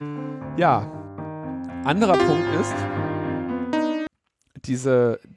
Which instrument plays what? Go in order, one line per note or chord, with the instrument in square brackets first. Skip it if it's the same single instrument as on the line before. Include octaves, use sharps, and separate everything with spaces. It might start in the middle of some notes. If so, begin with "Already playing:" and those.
Already playing: [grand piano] D3
C4
D2
D#3
G2
D#3
F2
F2
F2
[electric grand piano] G4
[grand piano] G#1 [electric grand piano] F4
[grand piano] G#1
G2
D#3
F2
B3
[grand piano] D4 [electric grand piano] D#4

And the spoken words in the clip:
Ja, anderer Punkt ist, diese,